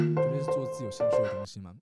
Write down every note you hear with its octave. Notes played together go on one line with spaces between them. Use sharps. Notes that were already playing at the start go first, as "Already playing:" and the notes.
Already playing: D#3 A#3 F4
C5
C5
D5
C5